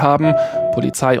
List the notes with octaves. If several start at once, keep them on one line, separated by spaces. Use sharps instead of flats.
E5
E5